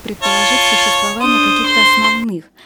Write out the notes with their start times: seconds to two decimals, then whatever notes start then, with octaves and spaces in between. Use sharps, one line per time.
0.22 F4 C#5 A5
1.21 D4 C5 D#6
1.66 C6